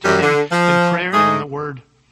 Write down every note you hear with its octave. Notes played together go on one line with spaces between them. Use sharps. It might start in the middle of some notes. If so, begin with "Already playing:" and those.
F#2 G3
D3
F3
G#2 G#3 A3 D#4 G#4 D#5